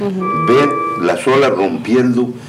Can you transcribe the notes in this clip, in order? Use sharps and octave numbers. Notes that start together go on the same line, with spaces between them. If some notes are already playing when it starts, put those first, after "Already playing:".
E2 A#2 E4 D6